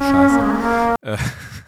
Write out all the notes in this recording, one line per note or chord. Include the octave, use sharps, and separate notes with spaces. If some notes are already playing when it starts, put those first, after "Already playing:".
Already playing: C#4
A#3
G#3
A#3
A#3